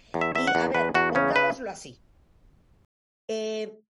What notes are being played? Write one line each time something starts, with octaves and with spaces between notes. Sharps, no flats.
E2
E5
E2 E5
F#5
E2
E2 B4
E2 F#4
C#3 C#4
B4